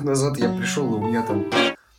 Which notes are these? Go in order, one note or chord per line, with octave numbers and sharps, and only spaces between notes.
F#3
A4 A5
D#4 E4 G4
A2 C#4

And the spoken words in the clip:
назад я пришел, и у меня там